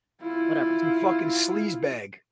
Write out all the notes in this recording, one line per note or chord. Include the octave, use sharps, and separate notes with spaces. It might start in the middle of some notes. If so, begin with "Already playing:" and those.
E4 F4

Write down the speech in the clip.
whatever." Some fucking sleaze bag.